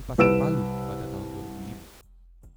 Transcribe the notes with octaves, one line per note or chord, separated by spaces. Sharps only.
C2 B4 E6 D7 E7